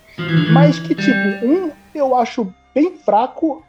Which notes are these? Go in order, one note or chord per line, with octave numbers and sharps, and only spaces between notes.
F3
E3
D3
E3
G3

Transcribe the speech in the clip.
Mas que, tipo, um eu acho bem fraco.